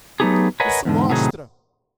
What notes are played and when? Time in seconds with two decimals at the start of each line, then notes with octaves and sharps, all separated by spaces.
0.20 F#3 A3 B3 D#4 G4 G#4
0.60 A#4 B4 C#5 D#5 F#5 G#5
0.85 E2 G#2 D3
1.10 A2 C3 D#3 F#3 D#4 G#4